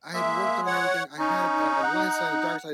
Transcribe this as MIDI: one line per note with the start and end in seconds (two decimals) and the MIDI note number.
0.14 0.87 56
0.14 0.61 58
0.14 0.61 76
0.66 1.03 73
0.66 1.03 78
1.19 1.83 61
1.19 2.56 63
1.83 2.64 78